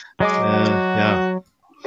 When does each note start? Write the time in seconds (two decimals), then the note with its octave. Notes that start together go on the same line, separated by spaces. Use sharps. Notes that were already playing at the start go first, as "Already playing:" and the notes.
0.20 F#3 G#3 D#5 D6
0.53 F#4